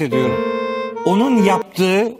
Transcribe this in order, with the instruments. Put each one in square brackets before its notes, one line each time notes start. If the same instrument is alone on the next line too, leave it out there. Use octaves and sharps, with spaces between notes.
[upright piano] A3 [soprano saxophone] C5
[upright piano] A3
A#3
[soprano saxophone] A#4
[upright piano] A3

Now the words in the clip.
ediyorum. Onun yaptığı,